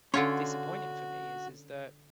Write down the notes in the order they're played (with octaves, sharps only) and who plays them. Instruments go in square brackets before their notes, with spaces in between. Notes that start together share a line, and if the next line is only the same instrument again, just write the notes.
[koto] D3 F4 C#5 [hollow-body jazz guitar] C#4 C6 [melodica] F#4